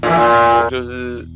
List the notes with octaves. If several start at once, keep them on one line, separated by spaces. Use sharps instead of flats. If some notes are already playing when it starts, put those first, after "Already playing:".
A#2
E3
A#2